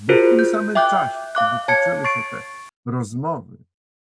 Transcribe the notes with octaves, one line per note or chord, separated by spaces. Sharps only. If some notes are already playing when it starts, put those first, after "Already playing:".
F4 F#4 G#4 A#4 C5
G6
E5 G5 D6 F#6 G6
F5 D6 F#6
C#5 A5 G#6 C#7
C#6 A6 C7 D7